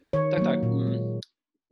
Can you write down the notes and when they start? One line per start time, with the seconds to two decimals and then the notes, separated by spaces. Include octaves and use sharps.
0.13 D#3 C#5
0.38 F#3 A#3
0.63 A#2
0.87 G#3